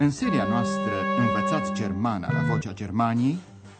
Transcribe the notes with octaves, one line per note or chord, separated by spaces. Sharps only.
G3 C#5
C3 D#3 A#3 B4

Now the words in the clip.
În seria noastră Învățați Germana la Vocea Germaniei